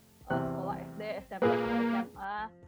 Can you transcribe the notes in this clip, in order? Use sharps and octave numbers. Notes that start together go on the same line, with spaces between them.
E2 C3 F#6
A#2 A#3 G#4 B4